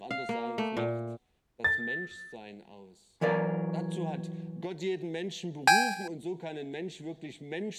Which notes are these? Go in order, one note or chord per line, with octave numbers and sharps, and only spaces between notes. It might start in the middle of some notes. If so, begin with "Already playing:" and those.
F5
A#3
A3
A#2
A6
E3 F#3 A#4 D5
G5 G#5